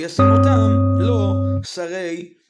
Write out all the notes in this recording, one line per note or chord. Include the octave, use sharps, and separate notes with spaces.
G2 C4 C#5 D#6